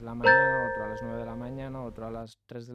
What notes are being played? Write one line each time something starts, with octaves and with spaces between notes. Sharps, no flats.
A#4 C5 A#5 G6 A6